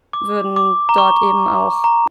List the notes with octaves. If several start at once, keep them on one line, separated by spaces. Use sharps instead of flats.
D6
D6
A#5
C#6
A#5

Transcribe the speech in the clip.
würden dort eben auch